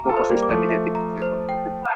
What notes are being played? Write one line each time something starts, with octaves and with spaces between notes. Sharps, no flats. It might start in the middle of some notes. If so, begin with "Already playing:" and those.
Already playing: A#5
F4 A4
C5
G3 A#3
D6
F3 A3
E5
A#5
C5
G5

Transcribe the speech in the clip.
koko systeemi heti, kun siellä on joku